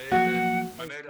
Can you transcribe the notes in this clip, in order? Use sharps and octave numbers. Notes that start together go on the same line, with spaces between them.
F3 F#3 A#3 F#4 F#5